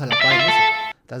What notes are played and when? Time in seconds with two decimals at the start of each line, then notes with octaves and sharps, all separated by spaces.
0.13 D5
0.21 E5
0.30 F4
0.39 E5
0.48 A4